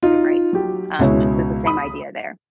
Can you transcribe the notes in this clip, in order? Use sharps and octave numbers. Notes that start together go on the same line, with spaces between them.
D#4 F4
F#3 G4
C#2 B2 G#3 E4 C#5
B5 D#6